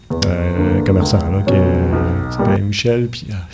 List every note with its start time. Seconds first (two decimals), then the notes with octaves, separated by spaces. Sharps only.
0.10 E2
0.56 D3 A#3
1.01 C#2
1.47 B2 F#3 C#4
1.93 B1
2.38 A#2 G3 A#3